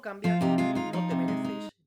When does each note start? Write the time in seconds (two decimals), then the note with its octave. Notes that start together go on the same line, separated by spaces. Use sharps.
0.24 F3 F4
0.41 C3 D#4 G4
0.58 G#3 F4
0.75 D#4 F4
0.93 F3 D#4
1.11 C3
1.28 G#3
1.44 D#4